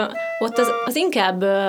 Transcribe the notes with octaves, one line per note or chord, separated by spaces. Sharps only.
E5
A#4 F5 D6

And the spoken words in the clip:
ott az, az inkább